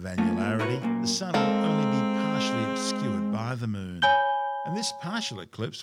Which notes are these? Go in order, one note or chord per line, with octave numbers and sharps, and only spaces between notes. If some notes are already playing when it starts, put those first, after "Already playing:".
A3 A#3 C#4 F4
E4 F#4 A#4 B4 C#5
F#2 A#2 A#3
G#3 A#3 C4 A4
C#5 G#5 B5 G6 G7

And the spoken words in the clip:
annularity, the Sun will only be partially obscured by the Moon and this partial eclipse